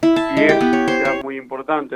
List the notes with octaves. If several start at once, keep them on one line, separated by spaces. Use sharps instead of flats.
E4
A5
G#3
G4
B3
C#5
C5
C#5